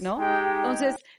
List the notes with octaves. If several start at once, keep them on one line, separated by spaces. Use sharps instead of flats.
G#3 D#4 G4 G5